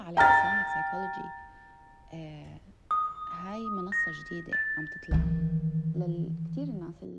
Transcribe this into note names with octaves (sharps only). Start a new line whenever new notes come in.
G5 A#5 F6 A6
D#6
A#6
A6
D#3 E3